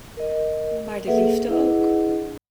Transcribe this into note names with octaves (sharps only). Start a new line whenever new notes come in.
A#4 D#5
A#3 G#4 A4 B4 E5 F#5
D4 E4 G#4 B4 D#5 F#5